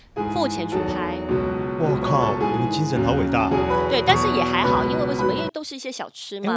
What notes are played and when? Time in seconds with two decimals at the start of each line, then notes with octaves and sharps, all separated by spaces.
0.16 G#2 E3 G#4 G#5
0.72 E2 D#3 F#3 A4 A5
1.29 C#2 B2 F#3
1.84 C#2 B2 F#3
2.02 C#5 C#6
2.22 A4 A5
2.40 G#2 E3 G#4 G#5
2.95 D#2 C#3 F#3
3.39 A5
3.51 E2 B2 F#3 G#4 G#5
3.70 B4 B5
4.07 E2 B2 F#3 C#5 C#6
4.63 C#2 B2 F#3 B4 B5
5.19 G#2 F#3 B4 B5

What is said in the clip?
付钱去拍，我靠！嗯、你们精神好伟大啊。对，但是也还好，因为为什么？因为都是一些小吃嘛。